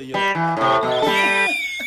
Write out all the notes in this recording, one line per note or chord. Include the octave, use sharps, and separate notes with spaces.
G3
E3
A2 C3
B2
G3 A4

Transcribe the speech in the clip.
Y yo, "Ah".